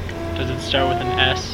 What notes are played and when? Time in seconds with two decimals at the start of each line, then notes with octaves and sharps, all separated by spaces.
0.12 E4
0.73 F4
1.04 F#4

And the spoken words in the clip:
Does it start with an S